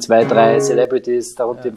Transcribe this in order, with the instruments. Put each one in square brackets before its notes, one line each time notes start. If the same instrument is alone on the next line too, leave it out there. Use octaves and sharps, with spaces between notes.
[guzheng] C#3 G#3 C4 F#4 D#5 C6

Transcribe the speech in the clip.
zwei, drei Celebrities, darunter ja.